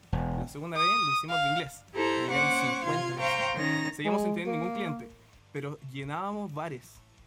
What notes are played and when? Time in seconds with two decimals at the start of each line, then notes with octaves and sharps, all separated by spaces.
0.13 E1
0.76 D#6
1.30 F5
1.94 E4 G4 A4 C5 A#5
2.30 A#3 C#4 C5 F#5 C#6 D6
2.83 C3 F4 F5 C6 G#6
3.19 C5 F5 G5 A#5 C#6
3.53 D#3 C#4 A#5 A#6
4.05 G#3
4.47 A#3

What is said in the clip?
La segunda vez lo hicimos de inglés, llegaron 50 personas. Seguíamos sin tener ningún cliente, pero llenábamos bares.